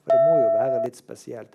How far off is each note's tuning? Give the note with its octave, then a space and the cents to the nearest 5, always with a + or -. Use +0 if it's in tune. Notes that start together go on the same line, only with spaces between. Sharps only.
E5 +20